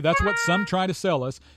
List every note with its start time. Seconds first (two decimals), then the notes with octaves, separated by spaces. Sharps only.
0.13 C#5
0.19 G#4
0.26 A#4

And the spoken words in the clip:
That's what some try to sell us